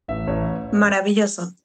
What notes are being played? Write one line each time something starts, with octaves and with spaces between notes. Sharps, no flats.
A1 E5
A1 C#5